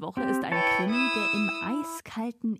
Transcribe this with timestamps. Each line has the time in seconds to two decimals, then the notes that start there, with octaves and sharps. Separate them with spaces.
0.17 C4 G4
0.52 E4 B4 C#5 G5 A5
0.89 E4 D#6 E6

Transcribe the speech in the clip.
Woche ist ein Krimi, der im eiskalten